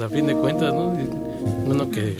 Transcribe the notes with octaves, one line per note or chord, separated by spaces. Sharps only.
C2 A#2 A#3 D#4
C2 A#2 F3 A#3
C2 A#2 A#3 D#4
C2 A#2 C4 F4